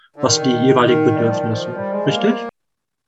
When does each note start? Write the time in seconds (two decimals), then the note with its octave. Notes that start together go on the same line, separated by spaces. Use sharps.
0.16 D3
0.23 D#3
0.84 D#3
1.15 G3
1.26 F3
1.37 D#3
1.49 F3
1.75 G3
1.90 G#3
2.05 A#3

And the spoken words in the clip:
was sind die jeweiligen Bedürfnisse. Richtig?